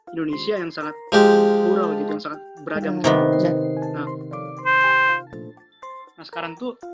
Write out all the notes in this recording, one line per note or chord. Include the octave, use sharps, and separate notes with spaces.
F3 G#3 G4
C3 D#3 B3
C5